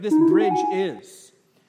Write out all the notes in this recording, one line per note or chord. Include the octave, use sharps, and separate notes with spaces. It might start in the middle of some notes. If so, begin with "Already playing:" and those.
D#4
E4
F#4
F#5
G#5